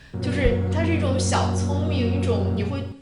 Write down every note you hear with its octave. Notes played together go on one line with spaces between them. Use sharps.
F#2 A#2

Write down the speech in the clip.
就是它是一种小聪明，一种你会